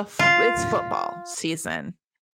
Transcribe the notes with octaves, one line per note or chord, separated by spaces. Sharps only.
F4